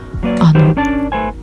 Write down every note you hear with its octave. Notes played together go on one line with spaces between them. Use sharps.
F#3 A#3 B4 D5
D#3 F#3 D#4 G4 B4 C5
C#4 D4 D5 A5
A3 B4 C5 G#5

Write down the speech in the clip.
あの